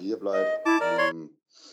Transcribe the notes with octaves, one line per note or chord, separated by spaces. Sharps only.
D#5
E4 A5 D6
A#4 D5
C#5 C6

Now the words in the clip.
hier bleibe. Ähm,